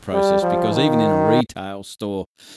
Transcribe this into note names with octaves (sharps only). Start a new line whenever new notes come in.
G3
F3
D#3